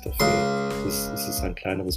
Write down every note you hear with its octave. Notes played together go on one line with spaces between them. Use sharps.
C#2 C6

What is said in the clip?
dafür? Es ist, ist ein kleineres